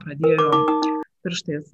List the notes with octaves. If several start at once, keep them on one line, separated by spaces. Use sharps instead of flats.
A#4
A#4 D6
D#4 D6
D#4 D#6
D#4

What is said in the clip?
pradėjo pirštais